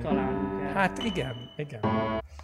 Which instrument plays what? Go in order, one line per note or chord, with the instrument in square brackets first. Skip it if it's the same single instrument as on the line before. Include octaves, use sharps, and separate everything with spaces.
[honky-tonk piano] G2
F#7
A2